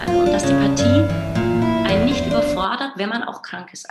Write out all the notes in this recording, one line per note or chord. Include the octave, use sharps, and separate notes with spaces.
F4
D4
C#3
G2
E3
A#2
E4
E2
C5
D4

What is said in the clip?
Also, und dass die Partie einen nicht überfordert, wenn man auch krank ist.